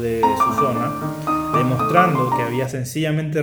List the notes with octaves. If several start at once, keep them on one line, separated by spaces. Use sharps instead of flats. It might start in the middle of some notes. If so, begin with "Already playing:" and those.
C4 A#5
D6
A2
D6
D4
D#3
D#4 D#6
D#3 D6
A3 D#6
D6
C3
C6
D4 A#5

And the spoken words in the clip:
de su zona, demostrando que había sencillamente